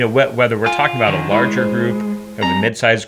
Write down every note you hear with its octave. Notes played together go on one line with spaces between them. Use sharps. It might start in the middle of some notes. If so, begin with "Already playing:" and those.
F4 G#5
D3 D#3
G#3 E4 C#5 B5
C5
F#3 C4 A#5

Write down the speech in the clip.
know wh- whether we're talking about a larger group, kind of a mid-sized